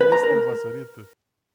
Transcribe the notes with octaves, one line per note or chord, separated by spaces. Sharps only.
B4
A#5
A#4